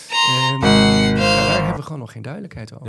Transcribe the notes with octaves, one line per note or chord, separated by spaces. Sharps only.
A#5 C6
G#1 F#5 C7
C5 F5